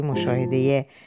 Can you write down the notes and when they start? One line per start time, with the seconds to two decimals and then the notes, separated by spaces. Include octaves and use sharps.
0.12 G#2 F3 A5